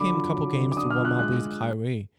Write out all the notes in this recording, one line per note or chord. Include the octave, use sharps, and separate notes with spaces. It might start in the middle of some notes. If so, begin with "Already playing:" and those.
Already playing: D3 F#3 D4 B5 D6
F4
F#3
D3
D6
D4 D#6
F6
F4
F#6
G#3 F#6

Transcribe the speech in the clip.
him a couple games to warm up with Kyrie.